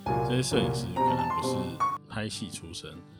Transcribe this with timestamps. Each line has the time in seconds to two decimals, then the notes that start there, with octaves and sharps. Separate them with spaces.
0.06 C2 A#2 F#3 A#3 G#5
0.51 C2 A#2 F#3 A#3
0.96 B2 G3 C4 A#5
1.08 A5
1.19 A5
1.30 C6
1.42 B2 G3 C4
1.80 C#6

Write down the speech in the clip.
这些摄影师可能不是拍戏出身，